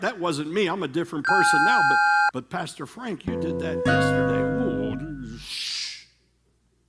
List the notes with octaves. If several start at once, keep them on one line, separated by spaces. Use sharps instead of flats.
G#5 F6 G6
F2 B4
G1 C4 C#5 D#5 F5 F#6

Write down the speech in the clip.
That wasn't me. I'm a different person now, but but Pastor Frank, you did that yesterday. Ooh, shh.